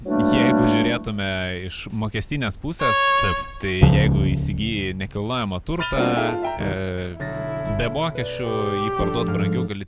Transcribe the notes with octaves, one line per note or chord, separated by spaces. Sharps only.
E3 F#3 G3 A3 A#3 D4
C#5
D#1 C#2 C#3 F3
B5 F6 A6 D#7 F7 G7
G3 A#3 C4 D4 F4 F#4
D#4 F4 G#4 A4 E5 G5
F4 A5
E5 G5 A#5
C2 D#3
B1 D3 E4 A6 A#6
B4 D5
G4
F3 D4 A4
G#2 F5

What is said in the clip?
jeigu žiūrėtume iš mokestinės pusės, Taip. tai jeigu įsigyji nekilnojamą turtą, e, be mokesčių jį parduot brangiau gali